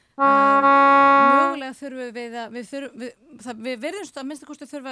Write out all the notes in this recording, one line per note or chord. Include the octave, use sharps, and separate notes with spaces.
C#4
C#4